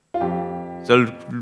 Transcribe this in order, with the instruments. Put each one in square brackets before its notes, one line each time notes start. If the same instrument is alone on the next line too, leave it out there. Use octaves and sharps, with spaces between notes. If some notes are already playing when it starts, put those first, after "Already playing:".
[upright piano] F4
F2 G4